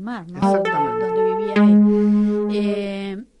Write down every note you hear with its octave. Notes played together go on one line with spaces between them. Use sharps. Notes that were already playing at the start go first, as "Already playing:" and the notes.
G3
A4
G#3